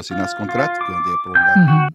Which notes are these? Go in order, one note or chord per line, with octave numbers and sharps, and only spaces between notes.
F4
F4
D6
G5 G6
F#4